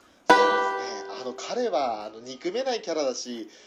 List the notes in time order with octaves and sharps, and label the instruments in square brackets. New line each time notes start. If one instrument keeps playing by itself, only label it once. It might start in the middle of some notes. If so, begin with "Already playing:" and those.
[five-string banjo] G4 B4